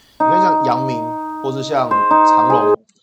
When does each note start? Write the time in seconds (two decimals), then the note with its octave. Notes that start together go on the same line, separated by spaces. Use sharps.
0.20 D#4
1.91 C5
2.11 D#4
2.50 G#4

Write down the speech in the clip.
你看，像阳明，或是像长荣。